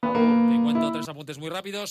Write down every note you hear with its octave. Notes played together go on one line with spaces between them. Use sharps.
B3
A#3
E4